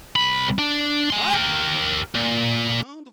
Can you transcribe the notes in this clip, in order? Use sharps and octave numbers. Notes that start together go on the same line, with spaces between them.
C2 B5
D4
G#5 C6
G4 A#4
A#2